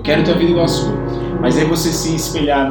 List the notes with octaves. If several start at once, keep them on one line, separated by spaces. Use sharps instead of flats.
G#3
D#3 F#3
C#3
B2 D#3
A#2
F#3
E3
B2 D#3